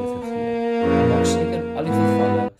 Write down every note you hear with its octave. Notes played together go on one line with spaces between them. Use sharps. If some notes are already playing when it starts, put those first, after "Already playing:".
Already playing: B3
A#3
F2 C#3 E3
G#2 E3 B3